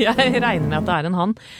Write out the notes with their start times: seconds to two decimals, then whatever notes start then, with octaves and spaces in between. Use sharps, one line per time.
0.14 E3 F3 G#3 A3 B3 C4
0.52 F2 B2 G#3 A3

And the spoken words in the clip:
Jeg regner med at det er en han.